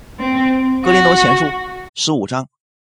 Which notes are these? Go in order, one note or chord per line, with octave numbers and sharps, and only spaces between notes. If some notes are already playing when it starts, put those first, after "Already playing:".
C4
F#4